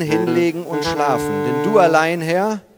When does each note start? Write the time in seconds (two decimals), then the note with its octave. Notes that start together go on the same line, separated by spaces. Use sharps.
0.09 A2
0.26 B2
0.72 D3
0.84 E3
0.96 D3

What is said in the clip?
hinlegen und schlafen, denn du allein, Herr,